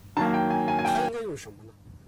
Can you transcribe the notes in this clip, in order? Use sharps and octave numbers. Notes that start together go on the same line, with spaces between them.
D#3 F#3 A#3 A5
G5
G#5
G#5
G#5
G5